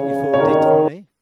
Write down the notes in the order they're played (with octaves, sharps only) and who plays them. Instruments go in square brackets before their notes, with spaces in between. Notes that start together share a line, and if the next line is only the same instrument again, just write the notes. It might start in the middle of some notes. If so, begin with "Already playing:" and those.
Already playing: [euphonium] C#3 [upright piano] C#5
[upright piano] C#5
[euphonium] D#3 [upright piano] A#4